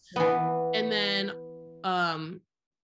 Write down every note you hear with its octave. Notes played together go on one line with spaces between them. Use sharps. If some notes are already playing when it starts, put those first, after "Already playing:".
E3 B3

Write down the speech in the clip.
Right. And then um